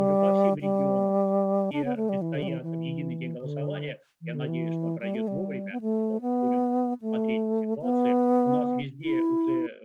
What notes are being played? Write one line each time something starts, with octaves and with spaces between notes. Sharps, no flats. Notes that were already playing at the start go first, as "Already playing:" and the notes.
Already playing: G3
G3
D4
B3
A3
G3
E3
D3
G3
E3
E3
D3
E3
D3
E3
G3
A3
G3
B3
A3
B3
A3
B3
E4